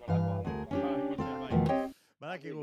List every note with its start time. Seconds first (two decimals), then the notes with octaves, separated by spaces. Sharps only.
0.08 G2 E3 F5
0.45 D2 A3 G#4 A#4
0.71 C#4 D4 G4
1.18 C4 A4 F5
1.50 E2 B2 D#3 F3 A3
1.69 C4 G4 C#5 D#5 G5